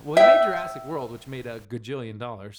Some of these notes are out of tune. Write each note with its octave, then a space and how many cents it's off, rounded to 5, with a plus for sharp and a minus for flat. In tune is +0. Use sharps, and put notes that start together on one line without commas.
E5 +0 G5 -30